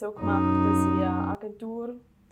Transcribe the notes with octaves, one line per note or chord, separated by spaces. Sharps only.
F#2 D#4